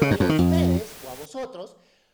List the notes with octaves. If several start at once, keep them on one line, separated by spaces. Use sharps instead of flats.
C#3
F#2
F2
D#3
F2